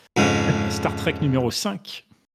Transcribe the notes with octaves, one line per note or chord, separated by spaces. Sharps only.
F2 G#2 C#3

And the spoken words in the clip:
Euh, Star Trek numéro 5.